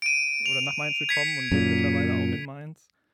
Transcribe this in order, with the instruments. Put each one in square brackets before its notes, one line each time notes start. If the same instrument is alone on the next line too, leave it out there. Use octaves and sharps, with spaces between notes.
[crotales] D7 D#7
F7
G#6 B6 C#7
[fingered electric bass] F#2 A#2